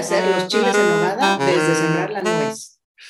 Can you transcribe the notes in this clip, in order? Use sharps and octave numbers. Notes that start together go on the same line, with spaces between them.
F3
F#3
G#3
G3
G#3
G3
C#3
E3
D#3
A3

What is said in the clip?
hacer los chiles en hogada desde sembrar la nuez